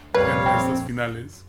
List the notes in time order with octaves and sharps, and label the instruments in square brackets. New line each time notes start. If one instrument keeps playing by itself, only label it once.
[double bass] A#1 F2 [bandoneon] G3 C#5 F5 [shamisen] B4
[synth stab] C4